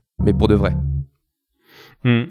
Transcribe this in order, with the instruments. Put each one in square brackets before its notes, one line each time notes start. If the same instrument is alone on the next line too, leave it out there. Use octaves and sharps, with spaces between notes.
[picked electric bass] D2 C#3 F#3
G3
F3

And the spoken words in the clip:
mais pour de vrai. Hmm.